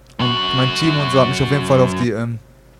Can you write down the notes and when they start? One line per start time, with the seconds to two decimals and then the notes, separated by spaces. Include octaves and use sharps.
0.19 F#2 F#4